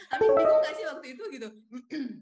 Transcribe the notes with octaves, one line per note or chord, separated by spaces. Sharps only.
G5
A4
C#5
E5
D#5